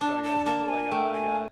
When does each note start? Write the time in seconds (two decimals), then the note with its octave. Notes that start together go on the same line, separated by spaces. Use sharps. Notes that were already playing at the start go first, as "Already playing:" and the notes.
0.01 D4 A5
0.23 A5
0.46 A#3 A5
0.68 G#5
0.91 A3 G5
1.13 G#5